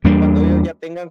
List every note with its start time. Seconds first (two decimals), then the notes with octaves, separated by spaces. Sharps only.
0.04 E2 G3 A#3 D4